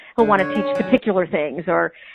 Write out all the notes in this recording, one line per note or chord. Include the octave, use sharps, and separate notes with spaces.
D3
C#5
C#4
F#3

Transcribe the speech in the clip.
he'll want to teach particular things, or